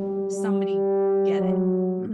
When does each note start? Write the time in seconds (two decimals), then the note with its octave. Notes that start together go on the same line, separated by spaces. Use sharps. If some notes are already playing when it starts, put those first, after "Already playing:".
Already playing: G3
0.36 G3
1.39 F#3